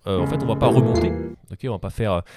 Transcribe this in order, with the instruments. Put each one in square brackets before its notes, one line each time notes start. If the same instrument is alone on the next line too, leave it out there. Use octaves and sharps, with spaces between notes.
[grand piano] F1 C#3
[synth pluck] A2 C3 [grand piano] E3 G3 A#3 [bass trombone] A3
[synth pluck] E2 F4 C7